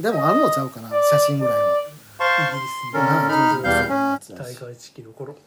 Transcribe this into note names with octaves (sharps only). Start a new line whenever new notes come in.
D#5
D5
D5
C5 F5 A5 C6 C#6
C6
D3 C#4 A4 A#4
D#4 B5 F6
E2 G3 F5 G6
C#4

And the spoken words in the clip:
でもあんのちゃうかな写真ぐらいは。イギリスに。なあジョージ5世のやつだし、大会式の頃。